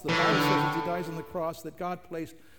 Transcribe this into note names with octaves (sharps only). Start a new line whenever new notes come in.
A2 E3
D3